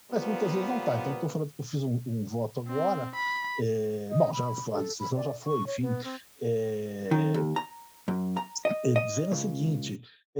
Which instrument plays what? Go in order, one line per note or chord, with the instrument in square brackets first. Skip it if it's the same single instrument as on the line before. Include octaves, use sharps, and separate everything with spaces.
[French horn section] A2 F3 G3 A#3 B3
[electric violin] C4
B5
[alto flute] D#5
B5
A4
B5
D5
C#6
C#5
B3
C4
[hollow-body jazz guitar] D#3
D#2
A#5
F#2
A#5
D#5
D#5
C#2